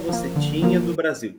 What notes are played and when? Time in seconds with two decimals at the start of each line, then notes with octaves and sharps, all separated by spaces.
0.09 F3 A#3
0.36 D3
0.62 F3 A#3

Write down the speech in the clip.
você tinha do Brasil?